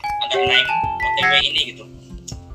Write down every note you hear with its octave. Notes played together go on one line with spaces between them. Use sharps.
G#5
G4 C#5 F#5
F#6
G#5 A5 E7
A5 B6
F#5 E6 G#6 A#6 C7 C#7